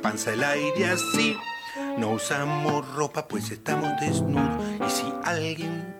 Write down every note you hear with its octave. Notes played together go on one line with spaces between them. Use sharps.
D5
C5
E6
A#5
C#4
D5
F4
F#4
G5
G#2 C3 E3
D#2 A#3 A#4 G#5 D#6
G#3
B3 C#4 G4 F5 D6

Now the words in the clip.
panza el aire así. No usamos ropa pues estamos desnudos y si alguien